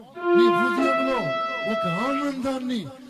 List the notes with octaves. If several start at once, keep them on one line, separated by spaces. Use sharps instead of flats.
F4
E5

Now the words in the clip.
నీ హృదయంలో ఒక ఆనందాన్ని